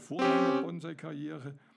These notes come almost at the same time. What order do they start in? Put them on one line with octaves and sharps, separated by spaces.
C4 G4 C#4